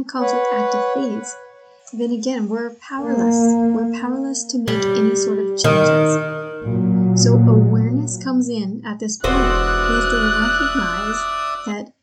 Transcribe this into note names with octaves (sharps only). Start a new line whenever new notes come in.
B4 C#5 F#5
A#3
G3
D#3
A#2 F#3
E1 F#4 B4 C5 D5 E5 D#6 F#6